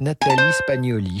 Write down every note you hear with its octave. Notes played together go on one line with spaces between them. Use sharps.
G#5
A5
C5